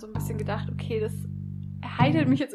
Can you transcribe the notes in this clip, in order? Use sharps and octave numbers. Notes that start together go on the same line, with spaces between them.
G1
A2 C#3 E3 B3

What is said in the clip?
so ein bisschen gedacht, okay, das heitert mich jetzt